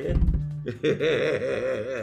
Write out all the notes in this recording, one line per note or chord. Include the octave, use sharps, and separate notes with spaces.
C#3
F#3
E3
D#3
D3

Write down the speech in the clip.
¿eh?